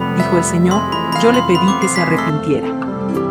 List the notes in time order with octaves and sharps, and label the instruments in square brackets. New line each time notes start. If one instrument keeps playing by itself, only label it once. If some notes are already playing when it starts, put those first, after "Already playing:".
Already playing: [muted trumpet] B3 [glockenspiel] B5
[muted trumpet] G#3 [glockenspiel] C6
[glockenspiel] B5
B5
C6
[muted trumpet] B3 [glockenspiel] B5
[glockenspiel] D6
C7
[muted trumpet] G#3 [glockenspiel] B6